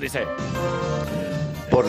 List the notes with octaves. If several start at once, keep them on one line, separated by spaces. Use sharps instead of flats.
C4 D5
F3 C5
A#4
C5